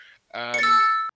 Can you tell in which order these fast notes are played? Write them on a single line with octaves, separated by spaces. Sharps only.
C#7 A6 E6